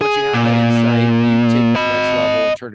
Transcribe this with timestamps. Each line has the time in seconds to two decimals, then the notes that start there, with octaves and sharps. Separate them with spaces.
0.01 G#4
0.34 A#2
1.76 D#5 B5